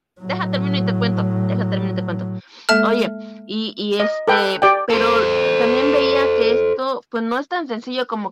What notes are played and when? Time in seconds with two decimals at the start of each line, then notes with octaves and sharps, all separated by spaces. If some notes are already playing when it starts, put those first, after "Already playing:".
0.21 A2 F#3
2.69 G#3 A#3 A4 E5 A5 F6
4.00 D#5
4.28 A4 B4 G5
4.62 G4 D5 G5
4.90 A4 C5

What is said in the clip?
Deja termino y te cuento. Deja termino y te cuento. Oye, y, y este, pero también veía que esto, pues no es tan sencillo como